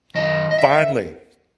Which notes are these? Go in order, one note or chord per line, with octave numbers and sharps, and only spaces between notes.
F#2 D#3 D#5
D#5
E5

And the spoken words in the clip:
Finally,